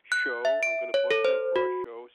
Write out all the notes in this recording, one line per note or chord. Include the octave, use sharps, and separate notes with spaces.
F#6
E5
D7
C#5
A4
C5
F#4